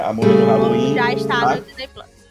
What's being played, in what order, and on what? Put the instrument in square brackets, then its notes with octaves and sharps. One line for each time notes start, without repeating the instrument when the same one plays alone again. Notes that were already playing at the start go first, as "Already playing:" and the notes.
[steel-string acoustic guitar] C#3 G3 A3 G#4